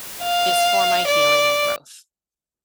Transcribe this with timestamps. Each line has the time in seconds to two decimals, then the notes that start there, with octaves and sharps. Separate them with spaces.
0.23 F5
1.08 D5